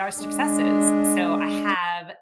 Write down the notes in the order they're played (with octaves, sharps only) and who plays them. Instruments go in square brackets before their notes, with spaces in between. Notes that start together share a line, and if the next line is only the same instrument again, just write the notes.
[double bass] G#3 D4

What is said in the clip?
our successes. So I have